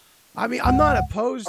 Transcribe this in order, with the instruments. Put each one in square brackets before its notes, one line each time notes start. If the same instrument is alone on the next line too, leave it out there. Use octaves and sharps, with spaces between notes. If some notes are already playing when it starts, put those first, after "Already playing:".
[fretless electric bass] C#2 G2 G#3 [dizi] F#5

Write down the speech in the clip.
I mean, I'm not opposed.